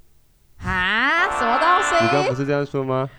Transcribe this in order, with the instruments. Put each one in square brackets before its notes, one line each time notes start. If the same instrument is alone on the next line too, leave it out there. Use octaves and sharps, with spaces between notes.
[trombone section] A#2 D3 A3 C4 D4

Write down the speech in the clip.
啊，什么东西？你刚不是这样说吗？